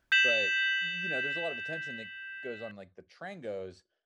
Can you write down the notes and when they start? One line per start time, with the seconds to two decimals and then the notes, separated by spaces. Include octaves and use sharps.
0.12 G6 B6 E7 F#7